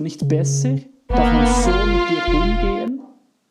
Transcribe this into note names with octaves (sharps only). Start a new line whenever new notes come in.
C#3
F#1 A#3 B3
F4
E1